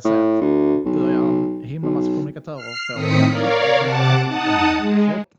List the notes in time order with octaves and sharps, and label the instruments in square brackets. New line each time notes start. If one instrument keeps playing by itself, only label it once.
[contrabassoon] A2
D2
B1
B1
[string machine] F6 C7
A2 D#3 C4 D#6 B6 C#7
A#4 C#5 D5 F5
C3 F#5 A5 D6
D#4 F#5 A5 D#6
G#3